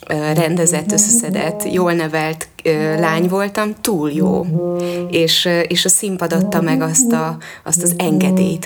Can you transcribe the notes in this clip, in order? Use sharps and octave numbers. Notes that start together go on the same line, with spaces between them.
D#3
F3
G#3
G#3
A#3
F#3
G#3
G#3
F3
F#3
D#3
F3
F#3
G#3
F#3
C4
C4
A#3
F3
G#3
F#3